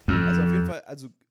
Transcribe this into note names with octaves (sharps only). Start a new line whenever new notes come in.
F2